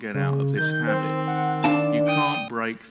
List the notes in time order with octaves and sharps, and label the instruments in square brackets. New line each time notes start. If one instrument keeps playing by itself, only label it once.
[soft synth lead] C#3
[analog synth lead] D#3 [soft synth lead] G6
[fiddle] C4 [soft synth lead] C5
[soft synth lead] F#5
[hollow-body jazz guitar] D4 F5 A5 [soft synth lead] D5
[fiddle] G5 D#6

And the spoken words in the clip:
get out of this habit. You can't break